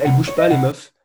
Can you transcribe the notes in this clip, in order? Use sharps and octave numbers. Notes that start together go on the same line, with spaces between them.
C#2 C3 F#5
C#5
D#5
C3 F#5